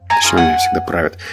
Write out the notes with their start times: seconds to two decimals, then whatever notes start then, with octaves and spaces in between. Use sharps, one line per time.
0.10 G#5 A#5
0.24 C#4 F4 G#4
0.37 F#5 G#5